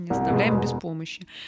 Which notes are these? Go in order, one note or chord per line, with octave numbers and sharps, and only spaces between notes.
C2
B2 G#3 B3
E1